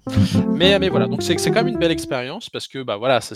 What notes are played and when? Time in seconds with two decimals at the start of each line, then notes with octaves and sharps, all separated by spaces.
0.06 A2 C4
0.35 F#3 A3 C4
0.63 E2 C#4
0.91 B2 F#3 A3 G4
1.19 G2 F4
1.36 G4
1.47 D#3 G3 F#4
1.62 F4
1.75 D2 E4